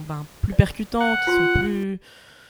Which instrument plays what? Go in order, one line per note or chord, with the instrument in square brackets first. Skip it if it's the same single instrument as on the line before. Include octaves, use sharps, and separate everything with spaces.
[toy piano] D5
[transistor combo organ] F#5
[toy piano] F4 C6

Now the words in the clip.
ben, plus percutants, qui sont plus